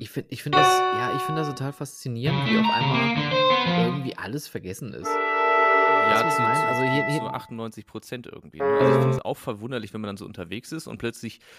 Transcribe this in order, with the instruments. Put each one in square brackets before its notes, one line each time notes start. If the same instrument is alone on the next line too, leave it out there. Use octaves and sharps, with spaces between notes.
[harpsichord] F#4 D5
[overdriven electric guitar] C#3
A3
A#5
C#3
A#3
D3
C5
B3
F3
[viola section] D4 G4 A#4 [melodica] A4 [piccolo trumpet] E5 [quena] A5
[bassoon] C#3
[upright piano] C3 A3 C4